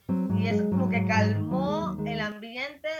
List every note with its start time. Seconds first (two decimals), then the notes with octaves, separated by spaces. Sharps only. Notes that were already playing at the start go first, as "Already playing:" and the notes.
0.09 F#3 C4
0.29 G#2 F#3
0.50 F#3 G#3
0.71 G#2 F#3
0.92 G#2
1.14 G#2
1.35 D#3
1.51 F#3
1.56 D#2
1.67 G#3
1.77 D#2
1.83 F#3
1.98 D#3 G#3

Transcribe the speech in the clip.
y eso como que calmó el ambiente.